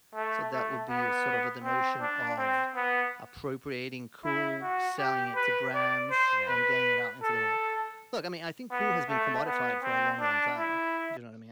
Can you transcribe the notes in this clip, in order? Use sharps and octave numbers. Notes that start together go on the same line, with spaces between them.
A3
A3
B3
C4
D4
C4
B3
E4
F#4
G4
B4
D5
C5
B4
A4
B3
A3
B3
C4
D4
E4